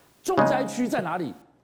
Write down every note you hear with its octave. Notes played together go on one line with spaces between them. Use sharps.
C#3 G#3 D#4